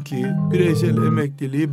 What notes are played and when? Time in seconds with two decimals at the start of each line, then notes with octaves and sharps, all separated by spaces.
0.12 G3
0.24 D#3
0.38 G#2
0.51 A4
0.68 A#2
0.82 A3
0.97 D#6